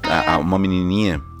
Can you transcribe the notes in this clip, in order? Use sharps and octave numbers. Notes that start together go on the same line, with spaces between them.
D#4